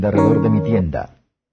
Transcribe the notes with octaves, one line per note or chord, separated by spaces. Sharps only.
D#3 C#4 A#4 C#5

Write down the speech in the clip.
derredor de mi tienda.